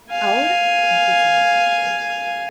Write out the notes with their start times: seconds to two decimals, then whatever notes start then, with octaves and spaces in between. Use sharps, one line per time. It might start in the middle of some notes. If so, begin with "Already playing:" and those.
0.11 F5 G#5